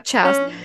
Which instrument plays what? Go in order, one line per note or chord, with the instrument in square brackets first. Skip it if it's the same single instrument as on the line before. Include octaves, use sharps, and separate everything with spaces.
[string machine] A2 F3 B3 D4 [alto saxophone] C#4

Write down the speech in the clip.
část